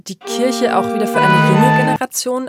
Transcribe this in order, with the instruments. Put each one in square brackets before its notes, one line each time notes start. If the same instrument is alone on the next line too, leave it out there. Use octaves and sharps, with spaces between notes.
[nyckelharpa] A#3 G4
[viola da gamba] D#3 A3 [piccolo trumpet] B4
[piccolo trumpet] A5